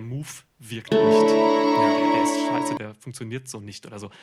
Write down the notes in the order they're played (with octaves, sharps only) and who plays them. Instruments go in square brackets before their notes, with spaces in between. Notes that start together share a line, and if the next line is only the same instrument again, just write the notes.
[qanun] A3 [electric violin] D4 C#5 [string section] E4 A#5